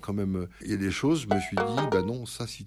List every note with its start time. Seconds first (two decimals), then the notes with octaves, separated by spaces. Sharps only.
1.31 E5 F#5
1.57 F#3 A#3
1.77 G3 G#3 D#4
1.92 A#4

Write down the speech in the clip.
Quand même, il y a des choses, je me suis dit, bah non, ça, si